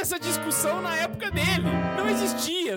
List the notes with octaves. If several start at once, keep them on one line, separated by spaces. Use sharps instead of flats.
A2 D4 D#4 A#4
G#2 D3 C#5 C#6 D#6
A3
E2 A2 F3 F4 E5 B5
F#2 D3 C4 E4 G4 D#5
A#3 D4 B4